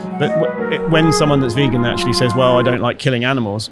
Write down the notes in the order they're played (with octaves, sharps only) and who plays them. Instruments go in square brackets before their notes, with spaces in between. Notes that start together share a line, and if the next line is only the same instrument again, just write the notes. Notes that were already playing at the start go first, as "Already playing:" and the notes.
Already playing: [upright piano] F#3 G#3
[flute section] F#5
[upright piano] F#3 [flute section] D#5
[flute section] B4
[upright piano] F#3 [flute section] A#4
[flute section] A#4
[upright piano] A#3 [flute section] G#4
[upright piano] F2 [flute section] G#4
[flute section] F4
[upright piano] G#3 [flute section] D#4
[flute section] F4
[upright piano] F#3
B2
A#2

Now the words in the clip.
But w- it, when someone that's vegan actually says, well, I don't like killing animals,